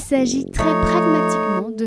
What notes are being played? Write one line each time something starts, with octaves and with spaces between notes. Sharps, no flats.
F#1
F3 A3 D#4 C#5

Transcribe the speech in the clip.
s'agit très pragmatiquement de